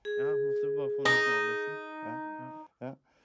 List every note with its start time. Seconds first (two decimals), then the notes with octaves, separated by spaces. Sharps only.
0.05 G#4
1.05 D#4